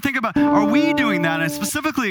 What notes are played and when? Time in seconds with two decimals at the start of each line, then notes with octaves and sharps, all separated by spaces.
0.36 D4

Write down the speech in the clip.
think about are we doing that? And specifically